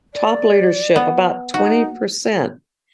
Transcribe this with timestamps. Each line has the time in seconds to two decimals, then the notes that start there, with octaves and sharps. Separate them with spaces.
0.14 D5
0.96 B3
1.54 D#4 F#4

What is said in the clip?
top leadership about 20%